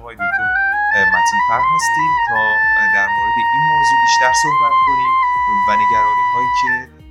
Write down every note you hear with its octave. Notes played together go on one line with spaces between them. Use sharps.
F5
G5
F#5
G5
G#5
A5
A5
A#5
A#5
B5
B5
C6
A#5
B5
A#5
G#5
A5
A#5
B5
C6
C6
B5
C6
B5
A5